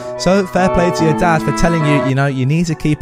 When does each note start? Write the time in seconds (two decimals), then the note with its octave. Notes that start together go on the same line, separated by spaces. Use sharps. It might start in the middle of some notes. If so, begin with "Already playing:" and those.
Already playing: B2
0.17 B4
0.58 B2 A4
0.78 B2
0.99 A2
1.38 E4
1.80 B2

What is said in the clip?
So, fair play to your dad for telling you, you know, you need to keep